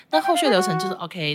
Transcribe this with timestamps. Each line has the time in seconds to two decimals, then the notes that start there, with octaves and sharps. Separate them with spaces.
0.13 G5
0.23 G5
0.34 F5
0.45 G#4
0.55 F#4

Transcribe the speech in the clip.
那后续流程就是 OK。